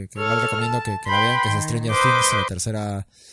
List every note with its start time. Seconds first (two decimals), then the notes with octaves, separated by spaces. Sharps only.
0.17 A4 C#5 F6
0.60 A5
1.06 B4 G5 B5 C6
1.45 D#3
1.89 B4 C5 D#5 D6 G6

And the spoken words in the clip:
igual recomiendo que, que la vean que es Stranger Things la tercera